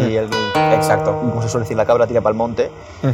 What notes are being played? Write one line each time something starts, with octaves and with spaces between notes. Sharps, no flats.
B4
D#3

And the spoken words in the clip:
el, Exacto. como se suele decir, la cabra tira para el monte.